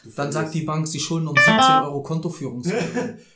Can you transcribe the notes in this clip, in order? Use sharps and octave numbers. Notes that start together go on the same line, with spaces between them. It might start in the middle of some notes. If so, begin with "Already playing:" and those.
D5
A3
C4